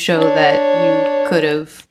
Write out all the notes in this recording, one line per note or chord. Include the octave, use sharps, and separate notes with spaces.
D4 C#5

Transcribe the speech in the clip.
show that you could have